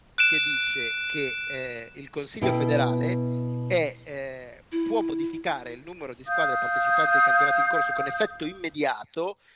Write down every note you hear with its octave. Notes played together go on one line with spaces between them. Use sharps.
F#6 D7 E7
B2 E4 G5
E4
F5 D#6 G6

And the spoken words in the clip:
che dice che eh, il Consiglio federale è può modificare il numero di squadre partecipanti ai campionati in corso con effetto immediato